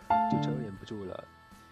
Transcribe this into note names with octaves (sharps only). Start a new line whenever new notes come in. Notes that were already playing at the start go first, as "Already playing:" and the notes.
A3 F5 A5
D3